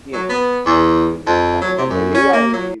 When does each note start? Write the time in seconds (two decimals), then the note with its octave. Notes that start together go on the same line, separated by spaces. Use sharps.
0.13 F#3
0.29 B3
0.66 E2
1.26 F2
1.61 F#3
1.77 C3
1.90 F#2
2.14 C#4
2.33 A#3
2.53 F#3